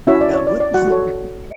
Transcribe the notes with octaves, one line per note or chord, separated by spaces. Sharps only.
C#4 E4 F#4 C#5 E5
D5
C#5
D5
D5
F#4 F#5
F#4 A4 C#5